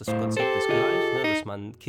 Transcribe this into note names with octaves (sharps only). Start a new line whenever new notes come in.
A2 C5 F5
G4 A4 C5 G5
F4 G#4 D#5
D#4